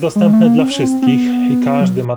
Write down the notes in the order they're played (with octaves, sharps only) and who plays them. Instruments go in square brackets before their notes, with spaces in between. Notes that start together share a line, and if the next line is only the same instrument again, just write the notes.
[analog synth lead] G#3
A3
A#3
C4
C#4
C4
C4
B3
F#3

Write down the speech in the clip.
dostępne dla wszystkich i każdy ma